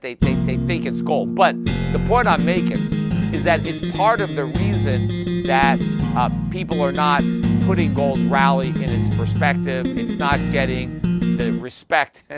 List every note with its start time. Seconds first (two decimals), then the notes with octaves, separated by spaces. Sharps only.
0.22 C2 C3 F3 A#3
1.66 F1 F2 C3
2.24 F3
2.31 G#3
2.38 F3 A#3
2.56 F3 A#3
2.74 D#3 G#3
2.92 D#3 G#3
3.10 G#1 G#2 F3
3.22 G#3
3.33 F3
3.46 D#3
3.64 D#3
3.83 F3
3.94 D#3
4.18 D#3
4.54 A#1 G#2 F3
4.73 F3
4.91 F3
5.09 F3
5.27 F3
5.45 F3
5.63 F3 A#3
5.80 D#3 G#3
5.99 A#1 A#2
6.71 F3
6.95 F3
7.19 F3 A#3
7.43 A#1 G#2 F3 A#3
7.61 F3 A#3
7.79 G#3 C4
7.97 F3 A#3
8.15 F3 A#3
8.33 G#3
8.39 F3
8.64 D#3
8.75 G#3
8.87 A#1 G#2 F3
9.11 D#3 G#3
9.35 F3
9.85 C4
9.97 A#3
10.09 G#3
10.19 F3
10.32 A#1 A#2 D#3
11.04 F3
11.21 F3 A#3
11.40 F3 A#3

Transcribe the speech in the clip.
they, they, they think it's gold. But the point I'm making is that it's part of the reason that uh, people are not putting gold's rally in its perspective. It's not getting the respect